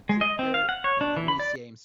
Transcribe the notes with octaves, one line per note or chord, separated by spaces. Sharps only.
G#3
D#5
C4
F5
F#5
C#5
D4
E3
B5
D5